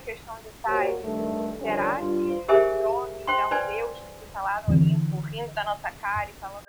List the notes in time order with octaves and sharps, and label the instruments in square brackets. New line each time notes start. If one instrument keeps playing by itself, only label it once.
[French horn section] A#3 F#4 G4 A#4 C5 C#5
G2 D#3 A3
D3 D#3 F3 G3 C#4
G2 F4
[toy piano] G4 G#4 A#4 C5 E5 G#5
C5 G5 C6
B4 C5 D5 G#5
[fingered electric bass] D3 E3 B3 C4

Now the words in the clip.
questão de time? Será que Cronos é um deus que fica lá no Olimpo rindo da nossa cara e falando